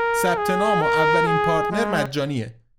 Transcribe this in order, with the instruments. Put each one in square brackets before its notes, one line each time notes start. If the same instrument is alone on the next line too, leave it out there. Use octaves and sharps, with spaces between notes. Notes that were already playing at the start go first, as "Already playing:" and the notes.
Already playing: [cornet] A#4
G#4
A#4
G#4
G#3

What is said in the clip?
ثبت نام و اولین partner مجانیه.